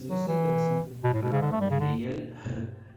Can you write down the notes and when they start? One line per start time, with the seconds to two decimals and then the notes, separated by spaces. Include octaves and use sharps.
0.09 F#3
0.28 E3
1.04 B2
1.13 A2
1.23 B2
1.32 C#3
1.42 D3
1.52 A3
1.60 G3
1.70 C#3
1.80 D3